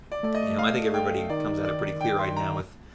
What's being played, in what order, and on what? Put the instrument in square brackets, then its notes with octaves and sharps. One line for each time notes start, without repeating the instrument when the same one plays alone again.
[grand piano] D5
[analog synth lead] A3 [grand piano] D5
[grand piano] D#5
F5
G5
[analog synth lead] D#3 [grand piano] D5
[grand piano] D5
G5
C6
A#5